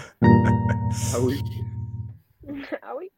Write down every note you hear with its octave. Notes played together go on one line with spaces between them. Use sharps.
E2 G2 A#2 A#5